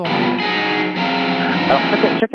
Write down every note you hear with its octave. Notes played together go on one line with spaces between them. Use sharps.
A#2 F3 G3 B3
F#3 D#4 G#4
F2 F#3 C4 G#4 F5 A#5
G2 F3 D#4
E3 F3 G#3 A#3 C4 C#4